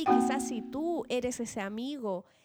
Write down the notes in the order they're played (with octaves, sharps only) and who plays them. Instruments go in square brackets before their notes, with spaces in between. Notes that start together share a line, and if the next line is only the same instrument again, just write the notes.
[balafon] A#3 C4 D#4 F#4 F#5 G5